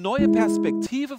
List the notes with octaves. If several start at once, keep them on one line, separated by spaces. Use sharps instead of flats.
G#3 E4